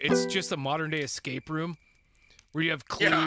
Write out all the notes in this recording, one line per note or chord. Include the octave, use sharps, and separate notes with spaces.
F3 B3 G4 B4